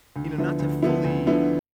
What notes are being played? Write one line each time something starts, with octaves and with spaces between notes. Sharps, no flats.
D2
D3 F3 B3 E4
D2
D3 F3 B3 E4
D2
D3 F3 B3 E4